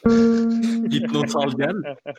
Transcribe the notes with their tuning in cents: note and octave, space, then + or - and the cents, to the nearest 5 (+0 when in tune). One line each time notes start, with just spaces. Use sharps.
A#3 -25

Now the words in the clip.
Git not al gel.